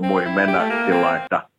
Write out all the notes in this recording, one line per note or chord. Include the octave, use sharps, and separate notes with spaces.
C4
E4
G4
A3
A#3
C4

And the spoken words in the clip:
muihin mennä sillä että